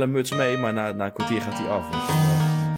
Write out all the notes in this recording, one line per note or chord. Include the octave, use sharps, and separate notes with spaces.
D#5
A#3
G3
B3
D#3
A#3